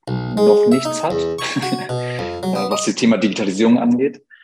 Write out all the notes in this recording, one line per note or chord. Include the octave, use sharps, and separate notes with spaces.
B1
G#3
E5
D#4
E2
C#6
F#4
B2
F2
F#3
B3
D#5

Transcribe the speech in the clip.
noch nichts hat, äh, was das Thema Digitalisierung angeht